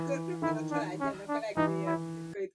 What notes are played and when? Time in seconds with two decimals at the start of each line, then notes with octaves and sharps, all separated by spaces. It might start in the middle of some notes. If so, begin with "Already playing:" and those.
Already playing: E3
0.42 D#3 E4
0.71 D4
1.00 C#4
1.28 D4
1.57 E3 D#4
1.86 E4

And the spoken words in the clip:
Körk rögtön a családjának a legmélyebb titkait